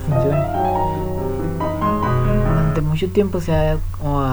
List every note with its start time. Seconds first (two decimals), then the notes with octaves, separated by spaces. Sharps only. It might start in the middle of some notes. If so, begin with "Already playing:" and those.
Already playing: C3 G3
0.11 F3 D#5
0.33 D#4 E5
0.44 F5
0.54 F#3 G5
0.65 G#5
0.75 D#3 A#5
0.97 F#3
1.17 C3
1.39 E3
1.60 D#4 B5
1.81 G#3 C6
2.03 B2 B5
2.25 G#3
2.45 A2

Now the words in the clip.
funcione. Durante mucho tiempo se ha,